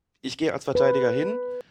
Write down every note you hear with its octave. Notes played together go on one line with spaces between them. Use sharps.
B4